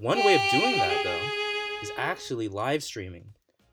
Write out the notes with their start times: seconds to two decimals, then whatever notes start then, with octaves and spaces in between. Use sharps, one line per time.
0.15 G4
0.90 G#4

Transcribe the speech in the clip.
One way of doing that, though, is actually live streaming.